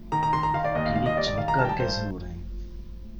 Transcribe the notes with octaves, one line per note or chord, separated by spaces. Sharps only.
D#3 A#5
A#5
D#3 C6
A#5
D#3 F5
D5
D#2 D#5
F5
D#3 F5
D#5
G3 D5
D5
D#3 F5
A#5
G3 A5
G5
A5
G2 C5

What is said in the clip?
कि ये चमत्कार कैसे हो रहे हैं।